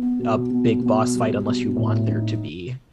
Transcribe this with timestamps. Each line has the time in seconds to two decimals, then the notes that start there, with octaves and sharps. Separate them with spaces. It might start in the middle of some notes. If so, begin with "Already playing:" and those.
Already playing: B3
0.19 B2
0.50 B2
0.82 B2
1.14 G3
1.45 B2
1.76 A2
2.09 D#4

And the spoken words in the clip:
a big boss fight unless you want there to be.